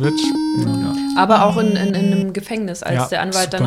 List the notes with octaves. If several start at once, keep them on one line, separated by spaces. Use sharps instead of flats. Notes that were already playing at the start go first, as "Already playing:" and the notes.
D#4
C#4
D#4
C#4
G#3
F#3
F3
F#3
F3